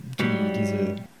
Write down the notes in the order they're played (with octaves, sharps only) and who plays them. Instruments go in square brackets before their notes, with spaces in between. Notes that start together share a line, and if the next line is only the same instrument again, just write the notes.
[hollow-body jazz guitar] G#2 F#3 G3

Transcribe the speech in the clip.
die, diese